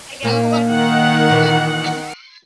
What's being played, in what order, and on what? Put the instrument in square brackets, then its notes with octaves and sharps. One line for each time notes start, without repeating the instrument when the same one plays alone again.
[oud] A#2 A#3
[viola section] D#3 F#5
[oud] A#2 E3